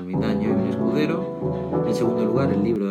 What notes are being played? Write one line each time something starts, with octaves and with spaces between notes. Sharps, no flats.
E2 C#3 G3
A2 F#3 A3 C#4 G4
C#3 F#3 A3 C#4 E4
E3 B3 E4 G4
E2 C#3 F#3 C#4 E4
E3 B3 D4 F#4 A4
B2 F#3 B3 E4 A4
F#2 C#3 E3